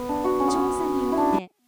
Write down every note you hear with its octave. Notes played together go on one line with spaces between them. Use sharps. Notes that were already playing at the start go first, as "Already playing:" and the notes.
Already playing: B3
D4
F#4
C#4
B3
C#4
E4
D4